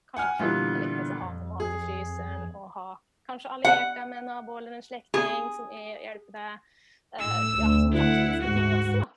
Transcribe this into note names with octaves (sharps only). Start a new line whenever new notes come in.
F#5 G#5 F6
A#2 D3 E3 G3 B3
F2
G#4
F#5
G#4
A2 E6
D2
E4 F#5
G#2 F#4